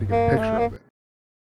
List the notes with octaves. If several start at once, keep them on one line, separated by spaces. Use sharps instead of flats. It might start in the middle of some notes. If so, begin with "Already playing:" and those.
Already playing: G2
A#3
A3
A#3